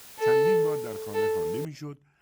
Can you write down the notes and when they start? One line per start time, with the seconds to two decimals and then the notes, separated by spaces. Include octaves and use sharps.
0.19 A4
1.14 A4